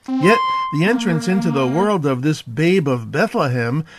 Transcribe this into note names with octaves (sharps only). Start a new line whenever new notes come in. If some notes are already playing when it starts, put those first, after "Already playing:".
C4
C6
A#3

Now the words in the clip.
Yet the entrance into the world of this babe of Bethlehem